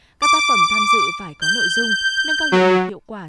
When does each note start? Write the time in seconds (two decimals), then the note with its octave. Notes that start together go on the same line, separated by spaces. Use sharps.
0.22 D6
1.42 G6
2.52 F#3